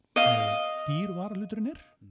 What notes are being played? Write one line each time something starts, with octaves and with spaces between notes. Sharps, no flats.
D#5 F5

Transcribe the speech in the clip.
uh, dýr varaluturinn er?